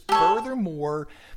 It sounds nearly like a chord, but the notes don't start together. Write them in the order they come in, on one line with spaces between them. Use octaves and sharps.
G4 A4 C#5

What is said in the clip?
furthermore